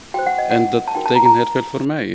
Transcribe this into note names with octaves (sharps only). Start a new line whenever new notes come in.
F#4 C5 G5
F#5
D#5
F#5
A5
D#4 F#4 A#4 G5
A5
A#5
A#5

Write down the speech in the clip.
En dat betekent heel veel voor mij.